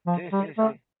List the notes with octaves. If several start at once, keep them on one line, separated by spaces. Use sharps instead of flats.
F3
G3
A3